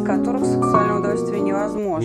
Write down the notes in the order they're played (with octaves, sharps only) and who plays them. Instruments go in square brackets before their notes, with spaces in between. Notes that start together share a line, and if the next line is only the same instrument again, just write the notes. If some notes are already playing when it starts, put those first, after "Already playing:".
Already playing: [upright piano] B2 G#3
C#4
B2
D6
F3 C#6
A#3
D4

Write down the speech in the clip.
которых сексуальное удовольствие невозможно.